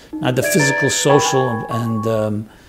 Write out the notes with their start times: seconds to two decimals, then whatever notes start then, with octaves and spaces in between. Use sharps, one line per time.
0.13 D#4
0.42 D5 E5 G#6 D7
0.59 B4 A#5 A6 D7
1.09 A#4 G5 B5 C#6 G#6
1.25 G#5
1.71 C#6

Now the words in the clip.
not the physical, social, and um,